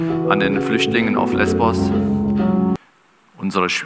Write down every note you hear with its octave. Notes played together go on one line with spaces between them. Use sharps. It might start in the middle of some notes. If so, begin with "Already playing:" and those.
Already playing: E3
F#4
B4
C#3
F#4
A4
A2
B3
F#4
F#2
A3
F#2
C#2
A3
C#2
C#2
F#3
C#4